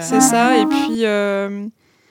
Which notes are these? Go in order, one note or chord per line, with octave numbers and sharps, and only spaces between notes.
C4
D4
A#3
D#4
C4
C#4